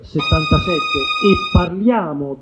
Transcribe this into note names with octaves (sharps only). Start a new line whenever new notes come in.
D#6
D#6